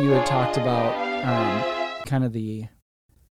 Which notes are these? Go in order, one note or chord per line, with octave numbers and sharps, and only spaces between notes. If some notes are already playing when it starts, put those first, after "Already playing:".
Already playing: C#5
D4 F4 G#4
D#5
B3 D4 G4
F5
C4 F4 G#4 E5